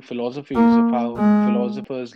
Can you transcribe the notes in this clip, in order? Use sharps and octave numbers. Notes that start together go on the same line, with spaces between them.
A#3
G#3